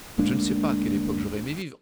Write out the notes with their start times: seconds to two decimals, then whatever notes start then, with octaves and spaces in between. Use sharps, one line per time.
0.18 D2 G#3 A#3 D4